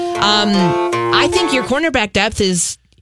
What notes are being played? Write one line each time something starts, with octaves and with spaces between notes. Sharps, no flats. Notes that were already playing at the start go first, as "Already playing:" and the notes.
Already playing: F4
A2
F3
A3
A#2
F#3 A3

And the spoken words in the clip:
Um, I think your cornerback depth is